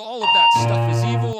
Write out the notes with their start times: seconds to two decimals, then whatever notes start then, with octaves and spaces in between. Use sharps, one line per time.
0.23 A#5
0.56 A#2